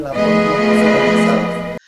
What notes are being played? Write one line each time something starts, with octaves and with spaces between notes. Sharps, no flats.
F3 A3 B3 G#4 B4 D#5